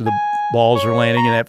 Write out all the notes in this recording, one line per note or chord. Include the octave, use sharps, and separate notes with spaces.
G#5
C#5
A#5